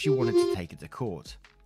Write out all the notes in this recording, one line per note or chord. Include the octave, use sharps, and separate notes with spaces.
G4
F4
F4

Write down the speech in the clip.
she wanted to take it to court.